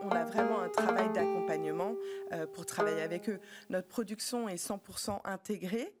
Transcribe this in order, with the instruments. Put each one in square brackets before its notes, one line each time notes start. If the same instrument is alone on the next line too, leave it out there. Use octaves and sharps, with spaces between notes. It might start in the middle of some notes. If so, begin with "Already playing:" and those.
Already playing: [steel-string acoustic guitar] G4
[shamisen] A#3
[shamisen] A#3 [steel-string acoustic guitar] G#4
[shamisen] A3 [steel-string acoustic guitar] G#4
[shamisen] A#3
A3
[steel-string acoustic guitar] G4
[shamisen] G#3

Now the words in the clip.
On a vraiment un travail d'accompagnement pour travailler avec eux. Notre production est 100% intégrée.